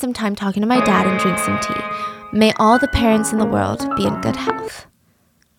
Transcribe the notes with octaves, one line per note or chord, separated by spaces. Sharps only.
A1 G#3 A3 C5 C#5 D#6
B6
F#6
C#4
E2
A#3
D5
C#4
E6
F#2
C4
A4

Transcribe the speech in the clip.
some time talking to my dad and drink some tea. May all the parents in the world be in good health.